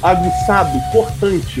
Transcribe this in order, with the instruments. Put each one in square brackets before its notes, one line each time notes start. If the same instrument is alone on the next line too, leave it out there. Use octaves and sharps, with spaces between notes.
[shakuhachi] F#5